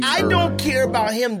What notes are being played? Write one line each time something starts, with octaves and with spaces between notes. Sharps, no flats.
G1 G2 G3
F3 A3